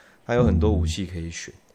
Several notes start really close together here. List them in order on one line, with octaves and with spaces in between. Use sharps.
D#3 A#3 E2